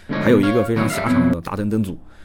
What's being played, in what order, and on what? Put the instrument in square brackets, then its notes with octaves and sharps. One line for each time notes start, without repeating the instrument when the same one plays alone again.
[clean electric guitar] D2 G#2 D3 F3 D#4 C#5
G2 B2
C#5 F5
D2 D#3 E3 F#3 B3 C#5
G3 E5 F5
F2 B2 F#3 E4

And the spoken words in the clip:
还有一个非常狭长的大灯灯组。